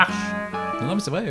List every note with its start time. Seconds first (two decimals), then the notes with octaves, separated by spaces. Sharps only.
0.09 F#2 G#3
0.53 F#2 A4 D5 G#5
0.73 E4